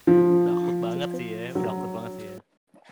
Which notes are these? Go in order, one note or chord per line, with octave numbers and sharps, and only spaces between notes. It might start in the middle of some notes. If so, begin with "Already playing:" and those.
F3
F#3